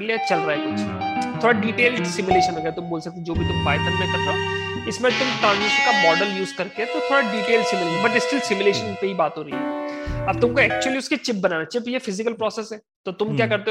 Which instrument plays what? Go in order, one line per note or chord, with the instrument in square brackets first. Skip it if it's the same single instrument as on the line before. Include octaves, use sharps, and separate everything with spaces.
[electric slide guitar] G5
G4
D#4
G#2
F#2
G5
B3
D#3
G#2
G3
E4
F3
[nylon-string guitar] F#5
[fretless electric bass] E2 G2 [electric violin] G4 A#5
[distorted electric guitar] C#3 A3
F2 E3
C#4
[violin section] B4 E5 F5
[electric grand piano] C4 D4 F#4 [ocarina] D5
[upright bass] D#2 A#2 [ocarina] D5
[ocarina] E4
[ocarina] C5 [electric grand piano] D#5 F#5 G#6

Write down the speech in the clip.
लिया चल रहा है कुछ। थोड़ा डिटेल्ड सिमुलेशन हो गया तुम बोल सकते जो भी तुम पाइथन में कर रहे हो इसमें तुम ट्रांजिस्टर का मॉडल यूज़ करके तो थोड़ा detailed simulation but still simulation पे ही बात हो रही है। अब तुमको एक्चुअली उसकी चिप बनाना चिप ये फ़िज़िकल प्रोसेस है तो तुम क्या करते